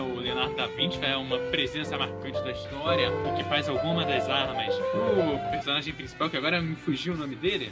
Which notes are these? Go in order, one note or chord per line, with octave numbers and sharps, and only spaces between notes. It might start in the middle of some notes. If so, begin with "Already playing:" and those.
Already playing: D2 C3 G3
A4
F2 C3 F3
B4
G2 F3 A3
D5
G2 E3 G3 C5
B4
A4
F4
F4
D5
D5
E5
G2 F3 A3 E5
F5
E5
D5
E5
G5
B4
C5
A2 G3 C5
B4
E5
F5
F5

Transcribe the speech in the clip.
O Leonardo da Vinci é uma presença marcante da história e que faz alguma das armas pro personagem principal, que agora me fugiu o nome dele.